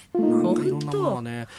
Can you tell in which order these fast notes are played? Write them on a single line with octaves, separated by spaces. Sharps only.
F4 A3 D#4 A#3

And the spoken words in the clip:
えー？なんかいろんなものがね。